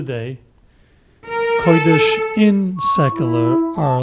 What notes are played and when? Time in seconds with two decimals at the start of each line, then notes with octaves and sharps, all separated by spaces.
1.25 A#4
1.65 A4
2.78 C#6
3.11 E4
3.76 A5